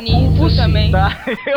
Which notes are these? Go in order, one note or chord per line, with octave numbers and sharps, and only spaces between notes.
G1 D2 G2 D#3